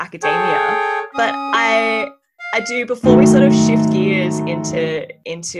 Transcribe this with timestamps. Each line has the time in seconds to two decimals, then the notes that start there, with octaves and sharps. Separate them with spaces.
0.23 G#4 A4 C#5 G5
1.14 C#4 D#6
2.39 F5
3.03 G#2 D#3 F#3 A3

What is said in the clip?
academia. But i i do before we sort of shift gears into into